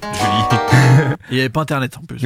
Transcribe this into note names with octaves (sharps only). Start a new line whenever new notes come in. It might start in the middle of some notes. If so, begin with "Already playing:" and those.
G#3
B3 D#4 F#4 C#5 D5
A#3 G4 A#4 G5 A5 A#5
B2 D#3 F3 D4 D#4 A4
G#4 A#4 D#5 E5